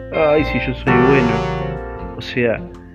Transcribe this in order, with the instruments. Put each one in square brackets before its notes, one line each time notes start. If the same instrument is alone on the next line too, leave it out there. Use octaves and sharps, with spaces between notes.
[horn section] C4 C5
[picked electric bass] C#3 E3 [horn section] F#3 [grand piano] G3 F#4 [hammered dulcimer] A#3 A4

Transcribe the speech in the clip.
Ay, si yo soy bueno. O sea,